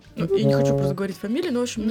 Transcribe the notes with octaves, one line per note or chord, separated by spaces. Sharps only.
E3
G4
C#3